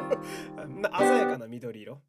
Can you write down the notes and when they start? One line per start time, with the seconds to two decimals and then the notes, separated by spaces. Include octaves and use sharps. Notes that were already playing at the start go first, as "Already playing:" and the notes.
Already playing: D#3 G3 C4 F4
0.98 B3 D4 G4 C5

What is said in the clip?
な鮮やかな緑色。